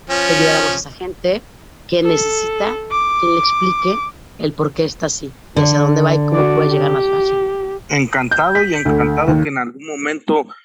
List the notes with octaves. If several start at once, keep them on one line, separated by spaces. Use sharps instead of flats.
F3 C#4
A4
D6
D3
F#4 D5
G4
G6
B6
D2
D#2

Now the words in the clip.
que ayudáramos a esa gente que necesita quien le explique el por qué está así y hacia dónde va y cómo puede llegar más fácil. Encantado y encantado que en algún momento